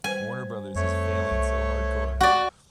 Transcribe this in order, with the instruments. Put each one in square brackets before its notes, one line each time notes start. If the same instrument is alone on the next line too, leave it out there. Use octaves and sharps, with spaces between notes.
[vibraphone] G3 B4 C5 [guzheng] G#5
[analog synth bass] F2 [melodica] A3 C#5
[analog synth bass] C2
[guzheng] F#4 D5